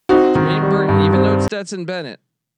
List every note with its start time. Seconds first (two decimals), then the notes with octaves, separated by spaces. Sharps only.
0.09 C4 D#4 F#4
0.35 D#3
0.63 G3
0.89 G2
1.14 C4